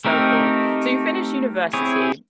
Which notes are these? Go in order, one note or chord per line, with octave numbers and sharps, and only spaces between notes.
A3 C4 D#4 G4 A#4
C4 E4 G#4 C#5